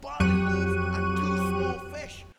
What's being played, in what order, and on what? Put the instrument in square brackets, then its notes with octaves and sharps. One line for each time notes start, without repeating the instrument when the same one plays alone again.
[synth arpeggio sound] F2 F#3 G4 C#6 F#6 D#7